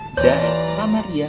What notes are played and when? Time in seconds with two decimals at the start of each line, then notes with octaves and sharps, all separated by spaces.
0.17 D#2 E3 F4 C#5 D5 A#5